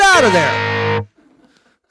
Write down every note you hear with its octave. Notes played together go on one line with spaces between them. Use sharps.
G#2 A#4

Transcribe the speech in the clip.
out of there?